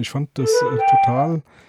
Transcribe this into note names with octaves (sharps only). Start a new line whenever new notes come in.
A4
B4
A4
G5
F5